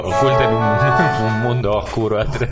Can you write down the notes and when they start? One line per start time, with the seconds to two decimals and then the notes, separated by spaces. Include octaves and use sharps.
0.10 C#4 E5 G#5
0.30 A3 E5 G#5
0.51 D4
0.60 D5 F#5
0.70 F#4
0.80 G#5
0.90 A3 F#5 A5
1.10 A3
1.30 A3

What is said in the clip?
Ocultan un, un mundo oscuro atrás.